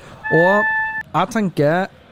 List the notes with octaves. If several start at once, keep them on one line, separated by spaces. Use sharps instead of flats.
A5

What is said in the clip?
Og jeg tenker,